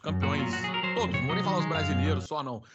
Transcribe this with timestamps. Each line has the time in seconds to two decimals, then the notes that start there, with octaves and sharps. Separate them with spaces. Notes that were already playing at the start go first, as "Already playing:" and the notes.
0.08 F#2
0.22 A#2 F#4
0.38 F#3 F4
0.53 F#3 F#4
0.64 G#4
0.68 F#3
0.74 A#4
0.83 F#3 C5
0.99 F2
1.13 C3 C#5
1.29 F#3 D#5
1.44 D#3
1.60 G#3
1.74 F#2 F5
1.89 F#2
2.05 F#3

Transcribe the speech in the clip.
campeões Todos, não vou nem falar os brasileiros só, não.